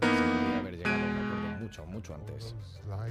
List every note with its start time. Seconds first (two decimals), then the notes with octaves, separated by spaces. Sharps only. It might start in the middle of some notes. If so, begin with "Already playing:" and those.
0.02 E3 A#3 B3 D#4 A#4
0.85 B2 G#3 F#6 G#6 D7 D#7